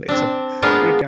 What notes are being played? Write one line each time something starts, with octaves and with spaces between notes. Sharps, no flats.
C4 D4
G#3 A#3 B3 D4 F4